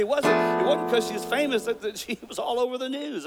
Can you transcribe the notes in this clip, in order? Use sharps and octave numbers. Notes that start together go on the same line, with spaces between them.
F3 A3 B3 D4 F4 G#4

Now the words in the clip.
It wasn't. It wasn't because she's famous that, that she was all over the news.